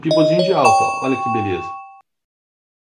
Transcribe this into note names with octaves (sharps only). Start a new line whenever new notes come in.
D#5
C#5
G5 C#6 E7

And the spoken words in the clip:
pivôzinho de alta. Olha que beleza.